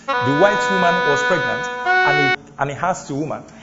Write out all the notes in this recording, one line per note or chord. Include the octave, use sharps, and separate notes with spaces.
C#4
B3
F#4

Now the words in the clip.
The white woman was pregnant and he, and he asked the woman,